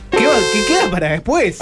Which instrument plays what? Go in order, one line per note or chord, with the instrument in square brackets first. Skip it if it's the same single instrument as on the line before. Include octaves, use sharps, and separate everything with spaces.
[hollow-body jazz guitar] F#4 A4 [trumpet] C5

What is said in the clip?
¿qué, va- qué queda para después?